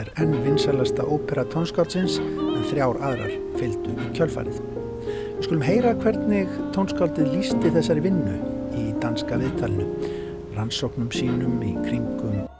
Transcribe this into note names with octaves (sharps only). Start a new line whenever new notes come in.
C2 A#2 G#3 G#4
G#4
G4
G#4
D#2 D#3 G3 G4
D#4
F4
F4
G4
F4
C2 A#2 G#3 F4
G4
G#4
A#4
G#4
G4
G2 D3 G3 C4
D4
D4
D4
C4
C2 A#2 G#3 A#3
D4
C4
D4
D#4
D4
F2 D3 G3 D#4
F4
G#4
G#4
F2 D#3 G#3 F4
A#3
D4
C4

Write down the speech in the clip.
er enn vinsalasta ópera tónskálsins en þrjár aðrar fylgdu í kjölfarið. Við skulum heyra hvernig tónskáldið lísti þessari vinnu í danska viðtalinu rannsóknum sínum í kringum